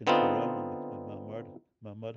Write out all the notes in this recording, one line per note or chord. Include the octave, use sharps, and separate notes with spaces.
D3 B3 C4 D#4 F4